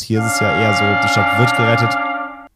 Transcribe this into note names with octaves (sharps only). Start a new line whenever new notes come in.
C#4 D4 F5